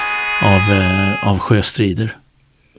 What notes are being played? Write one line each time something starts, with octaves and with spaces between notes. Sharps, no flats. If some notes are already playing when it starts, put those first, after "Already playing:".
Already playing: G#3 B3 F#4 G#4
G#4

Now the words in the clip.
av, eh, av sjöstrider.